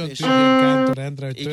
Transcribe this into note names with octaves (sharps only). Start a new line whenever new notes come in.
C4